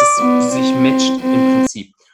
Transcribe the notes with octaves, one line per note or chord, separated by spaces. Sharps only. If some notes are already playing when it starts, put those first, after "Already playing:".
Already playing: D5
B3
C4
C4